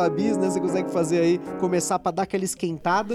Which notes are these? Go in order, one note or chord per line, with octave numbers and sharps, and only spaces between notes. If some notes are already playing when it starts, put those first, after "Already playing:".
Already playing: E3 G#3 C4 G#4
C#4
D#4
D#3 F#3 C4 E4
D#3 F#3 C#4